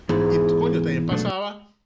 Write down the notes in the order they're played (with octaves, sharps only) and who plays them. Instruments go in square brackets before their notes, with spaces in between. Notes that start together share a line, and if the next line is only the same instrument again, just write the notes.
[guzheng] G#2 [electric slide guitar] E3 B3 E4 G#4
[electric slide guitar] B2 F#3 A3 D4 A4